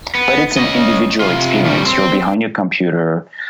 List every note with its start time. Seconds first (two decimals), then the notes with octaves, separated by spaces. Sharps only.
0.15 B3
0.57 C#4 D#5
1.20 C3 F4
1.65 A2 G3
1.86 C4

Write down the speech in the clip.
but it's an individual experience. You're behind your computer